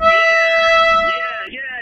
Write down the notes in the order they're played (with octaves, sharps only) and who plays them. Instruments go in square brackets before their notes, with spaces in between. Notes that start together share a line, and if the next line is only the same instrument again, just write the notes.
[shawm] E5